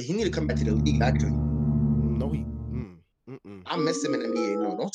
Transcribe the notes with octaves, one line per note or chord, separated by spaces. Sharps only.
D2 A#2
C4 C#4 A#4 D6
C#4 D4
D#4 E4 G#4 A#4 C5 D#6
E4 G#4 B4 G#5 E6
D#4 E4 G4 F#5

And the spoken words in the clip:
he need to come back to the league. Actually, No, he. Mm. I miss him in NBA. No, don't